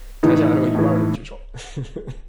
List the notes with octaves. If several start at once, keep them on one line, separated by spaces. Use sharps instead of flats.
A2 E3 D#4
A2 E3